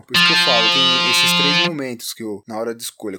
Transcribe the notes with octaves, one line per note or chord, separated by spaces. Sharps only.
F3